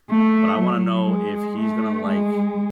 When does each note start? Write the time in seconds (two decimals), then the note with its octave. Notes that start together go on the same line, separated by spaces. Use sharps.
0.10 A3
0.59 F#3
1.09 G#3
1.59 A3
2.08 G#3